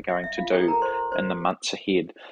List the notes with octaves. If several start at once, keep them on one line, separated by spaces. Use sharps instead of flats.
E5
E5
F4 F5
E4 G4 A4 C5 G5
A#4 A#5
C5 C6
C5 C6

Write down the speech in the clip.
going to do in the months ahead?